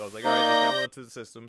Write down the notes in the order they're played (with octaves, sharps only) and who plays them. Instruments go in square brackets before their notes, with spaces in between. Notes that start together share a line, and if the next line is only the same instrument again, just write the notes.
[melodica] A#3 D#4 [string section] D5 G6 A#6